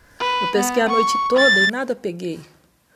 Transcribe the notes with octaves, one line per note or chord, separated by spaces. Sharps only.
B4
B3
C#6
A6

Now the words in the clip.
Eu pesquei a noite toda e nada peguei.